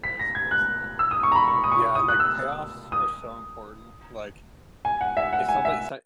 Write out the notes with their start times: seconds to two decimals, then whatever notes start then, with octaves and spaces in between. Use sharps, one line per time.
0.04 B6
0.19 A#6
0.35 G#6
0.51 F#6
0.99 E6
1.11 D#6
1.23 C#6
1.32 A#5
1.36 B5
1.48 C#6
1.64 D#6
1.72 C#6
1.95 D#6
2.08 F#6
2.20 E6
2.92 D#6
4.85 G#5
5.01 F#5
5.17 E5
5.33 F#5
5.49 G#5
5.65 E5